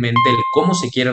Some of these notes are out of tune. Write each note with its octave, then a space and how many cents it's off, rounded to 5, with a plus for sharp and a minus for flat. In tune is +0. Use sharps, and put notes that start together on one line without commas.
C6 +15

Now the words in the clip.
mente el cómo se quiere